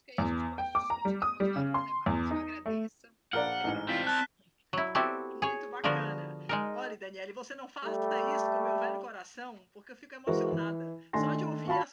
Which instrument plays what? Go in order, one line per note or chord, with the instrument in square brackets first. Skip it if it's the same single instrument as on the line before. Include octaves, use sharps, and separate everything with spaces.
[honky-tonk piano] E2
G5
D6
A#5
G3
D#6
G3
C#3
C6
E2
D#4
A3
[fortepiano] A#1 A#4 D5 [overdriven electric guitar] F#5 [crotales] F6
[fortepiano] A1 G#2
[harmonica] E3 F4 [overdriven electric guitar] C4 D5 [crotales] B6
[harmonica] A5 [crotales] F#6
[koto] F#3 E4
B3 C4 E4 F#4 G4 A4
G#4 C#5
D3 F3 B3 F#4 A#4
G#3 D#4 A#4
[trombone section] G3 A3
[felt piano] E3 G#3 F#4 A#4 C5
E3
D#3 A3 D4 G#5 C6 A#6
F4 F#4 F5 A5 B5